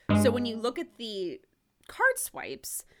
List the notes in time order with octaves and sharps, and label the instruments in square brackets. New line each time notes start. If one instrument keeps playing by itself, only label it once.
[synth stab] G2 G#3